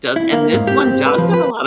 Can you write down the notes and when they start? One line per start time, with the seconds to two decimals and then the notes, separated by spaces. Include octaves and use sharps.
0.16 E4
0.33 A#3
0.53 G#2
0.67 G4
0.84 C4
1.06 B4
1.18 F3
1.34 B4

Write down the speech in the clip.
does and this one does have a lot